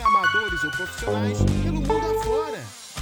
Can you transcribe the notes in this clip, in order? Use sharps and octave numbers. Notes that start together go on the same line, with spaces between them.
C#6
F#6
G#2
G1
A4